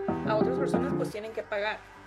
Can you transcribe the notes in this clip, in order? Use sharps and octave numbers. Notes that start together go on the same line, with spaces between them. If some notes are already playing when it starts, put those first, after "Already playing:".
Already playing: G4
E2
C#3 E3
F2 G4
D3 F3 G#4
F2
D3 F3